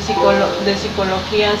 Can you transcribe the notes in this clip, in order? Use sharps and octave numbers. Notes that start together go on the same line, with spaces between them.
G5
F4 C5 G#5